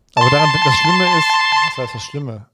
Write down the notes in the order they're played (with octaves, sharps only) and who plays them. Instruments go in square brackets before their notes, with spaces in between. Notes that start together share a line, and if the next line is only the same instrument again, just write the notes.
[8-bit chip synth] A5 C6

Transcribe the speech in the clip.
Aber daran, das Schlimme ist, was heißt das Schlimme?